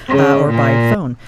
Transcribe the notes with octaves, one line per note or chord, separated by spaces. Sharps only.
C#3
A#2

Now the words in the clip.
uh, or by phone.